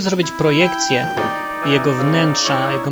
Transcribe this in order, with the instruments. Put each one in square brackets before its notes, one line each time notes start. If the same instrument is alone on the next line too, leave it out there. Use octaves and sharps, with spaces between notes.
[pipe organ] E4
[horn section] G5
[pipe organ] D#4 D5
[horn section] E3
C#3 C4
C#4 E4 C#5